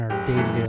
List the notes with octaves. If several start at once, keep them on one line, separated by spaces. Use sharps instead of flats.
F#1 G4
F#2 E3 A3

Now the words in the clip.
our day to day